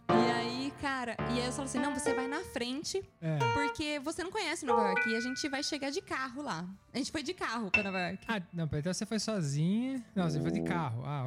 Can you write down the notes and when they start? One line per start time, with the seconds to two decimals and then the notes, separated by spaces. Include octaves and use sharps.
0.09 B1 D3 F3 F4 D5
1.19 D2
1.77 D4
2.06 A#4
3.40 A#4
4.67 A#4 B4 G#5 A#5 D6
4.96 F#6 B6 D7 D#7
7.74 E7
10.16 E2